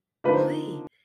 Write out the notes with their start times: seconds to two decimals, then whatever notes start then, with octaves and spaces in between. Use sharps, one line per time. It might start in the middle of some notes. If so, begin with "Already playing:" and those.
0.24 D3 F3 A#3 D#4 B4
0.34 C5